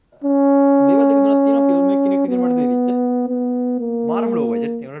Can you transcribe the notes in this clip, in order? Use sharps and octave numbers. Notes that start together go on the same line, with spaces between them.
C#4
B3
B3
A#3